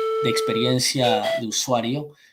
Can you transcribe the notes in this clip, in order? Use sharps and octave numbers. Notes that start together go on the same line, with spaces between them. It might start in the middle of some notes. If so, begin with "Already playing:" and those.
Already playing: A4
B4
E5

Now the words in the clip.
de experiencia de usuario